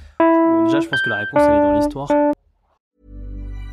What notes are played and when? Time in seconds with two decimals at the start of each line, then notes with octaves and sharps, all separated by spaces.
0.20 E4
0.93 G6
1.36 D4
2.10 D4